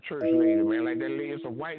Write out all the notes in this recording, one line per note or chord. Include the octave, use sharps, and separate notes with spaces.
E4 B4 D#5